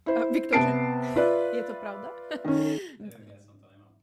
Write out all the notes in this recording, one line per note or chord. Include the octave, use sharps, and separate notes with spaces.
E4 C5
C3 B3 A5 C7 D7
F4 B4 D5 E5
D#3 C#4